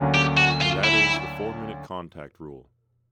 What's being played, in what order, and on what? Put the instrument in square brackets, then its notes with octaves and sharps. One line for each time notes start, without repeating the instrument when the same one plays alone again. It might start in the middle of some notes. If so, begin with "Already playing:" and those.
Already playing: [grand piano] D2 D3 F#3 A#3 C#4
[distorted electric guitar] G4
F#4
F4
E4